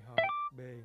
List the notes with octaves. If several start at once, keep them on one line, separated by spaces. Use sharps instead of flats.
E5
G5
D6